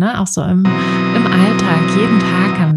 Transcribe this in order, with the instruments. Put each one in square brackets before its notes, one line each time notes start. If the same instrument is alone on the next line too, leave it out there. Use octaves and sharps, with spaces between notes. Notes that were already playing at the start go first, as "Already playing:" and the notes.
[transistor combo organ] B2 E3 F#3 C4 A#5 D#6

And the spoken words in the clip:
ne? Auch so im, im Alltag. Jeden Tag haben